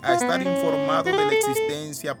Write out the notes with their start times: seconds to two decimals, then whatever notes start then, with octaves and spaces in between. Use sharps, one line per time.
0.08 F4
0.20 B3
0.33 C4
0.45 C#4
1.06 F#4
1.13 G4
1.18 G#4
1.31 A4
1.43 G#4
1.55 A4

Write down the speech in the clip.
a estar informado de la existencia,